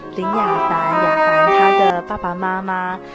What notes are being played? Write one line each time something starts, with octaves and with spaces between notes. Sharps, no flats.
E4
G#4
G4
E4
E4
D#4
D#4
D#4
G4